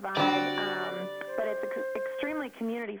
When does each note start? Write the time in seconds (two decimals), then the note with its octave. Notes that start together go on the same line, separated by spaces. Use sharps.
0.17 D3 G3 C4 F#4 D5
1.27 C5